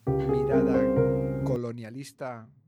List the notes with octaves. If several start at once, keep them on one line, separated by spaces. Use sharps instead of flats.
C#2 G4
G#4
C#3 G3 C4 A#4
C5
C#2 A#4
C#3